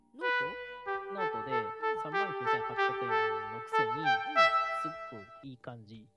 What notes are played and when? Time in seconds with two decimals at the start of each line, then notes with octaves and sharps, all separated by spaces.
0.23 B4
0.87 G4
1.18 A4
1.50 A4
1.82 A4
2.14 G4
2.46 A4
2.78 G4
3.10 A4
3.73 A4
4.05 G5
4.37 E5